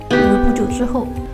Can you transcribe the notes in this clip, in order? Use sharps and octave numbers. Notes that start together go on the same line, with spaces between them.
B3 G4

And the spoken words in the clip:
因为不久之后，